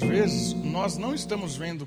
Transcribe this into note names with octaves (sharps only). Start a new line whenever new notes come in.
B1 F3 A3 A#3 C7 D#7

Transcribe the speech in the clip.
vezes nós não estamos vendo